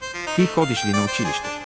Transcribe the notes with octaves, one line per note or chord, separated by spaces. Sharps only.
C5
F3
D#4
A3
F5
G5
D5
C5
G#4
D4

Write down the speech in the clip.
«Ти ходиш ли на училище?»